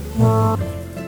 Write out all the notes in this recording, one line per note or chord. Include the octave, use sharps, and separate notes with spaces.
A3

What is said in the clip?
う